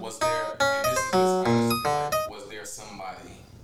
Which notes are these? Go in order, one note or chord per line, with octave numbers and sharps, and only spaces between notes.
D#4
C#4
D#5
C5
F#3
A#2
D#6
D3
D#5